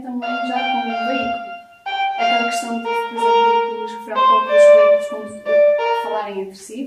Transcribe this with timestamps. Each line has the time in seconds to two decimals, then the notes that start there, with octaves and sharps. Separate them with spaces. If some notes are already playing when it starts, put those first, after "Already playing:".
0.22 F5
0.56 G5
0.88 F5
1.86 G5
2.19 F5
2.85 A#4
3.17 A#4
4.15 C5
4.48 D5
5.46 D5
5.79 A#4